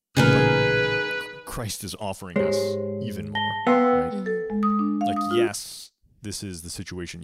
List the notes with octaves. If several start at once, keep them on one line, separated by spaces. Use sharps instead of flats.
A1 A#2 C#3 D#4 G#4 A#4 B4
G#2 G#3 G4 C5 C#5
A5 A#6 G7
B3 F5 G5 C6 E6
A4
G#3
D#6
D4
F5
D#6
F4